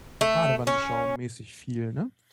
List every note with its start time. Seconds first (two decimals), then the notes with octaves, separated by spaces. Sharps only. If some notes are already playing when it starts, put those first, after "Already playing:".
0.21 A3
0.67 C#4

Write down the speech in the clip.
Badewannenschaum-mäßig viel, ne?